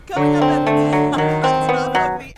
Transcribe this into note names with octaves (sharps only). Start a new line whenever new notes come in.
D3 F#3
C4
D3 A3
F#3
D#3 F#3
C4
B3
F#3